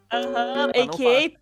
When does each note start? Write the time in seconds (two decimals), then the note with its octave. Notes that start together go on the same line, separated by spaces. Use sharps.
0.12 B3 F#4 A4 C#5
0.55 B3 F#4 A4 C#5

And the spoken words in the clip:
Aham, Ah, não a.k.a.